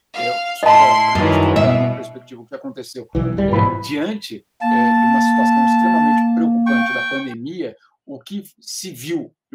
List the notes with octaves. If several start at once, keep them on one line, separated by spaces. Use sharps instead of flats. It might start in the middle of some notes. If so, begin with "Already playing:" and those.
F5
A2 E4 D#5 A5 C6
F#2 D#3 E3
B2 E5
B1 E3
D1 G3
G#2 B2 E3 F3 B5
A#3 A5
G5 C#6